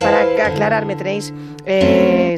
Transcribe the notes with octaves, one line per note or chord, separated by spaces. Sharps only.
E4 B4 C5 F5 A5
D3
G3 A3 C4 C#4 F4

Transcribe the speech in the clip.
para aclarar, me tenéis eh,